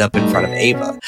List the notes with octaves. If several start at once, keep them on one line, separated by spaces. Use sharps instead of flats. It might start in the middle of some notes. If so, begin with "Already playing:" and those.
G3 A3 D#4
B2 B6
C#4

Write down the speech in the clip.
up in front of Ava.